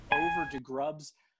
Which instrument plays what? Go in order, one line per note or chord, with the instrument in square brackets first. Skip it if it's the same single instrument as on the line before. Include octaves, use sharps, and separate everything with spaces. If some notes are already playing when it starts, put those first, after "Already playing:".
[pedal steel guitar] G#5